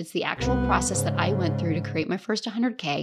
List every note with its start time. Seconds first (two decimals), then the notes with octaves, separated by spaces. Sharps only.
0.37 C2 B3
0.88 G#2 C#3